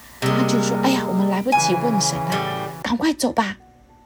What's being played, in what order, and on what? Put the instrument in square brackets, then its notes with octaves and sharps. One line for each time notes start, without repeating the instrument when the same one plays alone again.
[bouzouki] C3 G#3 [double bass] G3 A#3
[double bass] C#3 E3 [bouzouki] G#5
[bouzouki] A2 G3